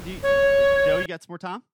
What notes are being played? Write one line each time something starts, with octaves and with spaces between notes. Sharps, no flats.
C#5